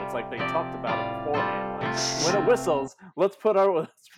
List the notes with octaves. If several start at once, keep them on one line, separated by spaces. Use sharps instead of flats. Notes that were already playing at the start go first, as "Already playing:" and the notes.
Already playing: C3 G3 F4 A4
C3 F3 C4 G4 D5
A2 G3 F4 D5 F5
G3 F4 A4 C5
C3 A3 F4
A3 C4 F4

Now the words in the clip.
It's like they talked about it beforehand. Like when it whistles, let's put our